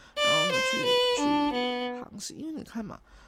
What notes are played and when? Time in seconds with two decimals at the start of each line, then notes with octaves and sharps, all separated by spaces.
0.19 D5
0.52 C5
0.85 B4
1.19 D4
1.53 B3